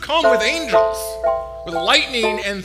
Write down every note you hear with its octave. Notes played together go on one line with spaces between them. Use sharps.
A4 C5 E5 A5 C6
A4 C5 E5 A5 C6
B4 E5 G5 C6
B4 E5 G5 C6
F#4 A4 D#5 A5